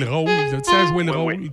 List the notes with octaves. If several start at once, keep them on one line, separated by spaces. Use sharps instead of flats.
G#4
F4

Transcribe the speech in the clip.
le rôle. là, Tu sais, à jouer le Oui, rôle, oui.